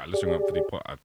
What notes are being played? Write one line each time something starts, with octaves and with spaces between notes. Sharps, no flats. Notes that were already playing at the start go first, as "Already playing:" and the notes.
G4 G#4 D5